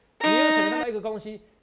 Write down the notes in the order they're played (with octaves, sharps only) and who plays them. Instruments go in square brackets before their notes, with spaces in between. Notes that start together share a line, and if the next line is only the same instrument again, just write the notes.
[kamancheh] D#4 A#5